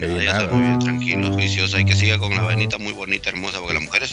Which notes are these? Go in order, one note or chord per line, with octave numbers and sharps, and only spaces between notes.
B2
G2
G2
A2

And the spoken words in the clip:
nada, ella está muy bien, sí. tranquilo, juiciosa, y que siga con la vainita muy bonita, hermosa, porque la mujer es